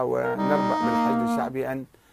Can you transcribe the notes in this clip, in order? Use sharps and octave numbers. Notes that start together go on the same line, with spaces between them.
A#4
G3 D#4
A#3